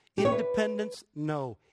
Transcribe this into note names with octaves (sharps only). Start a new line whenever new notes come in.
G4
C#5
B4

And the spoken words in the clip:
independence, no.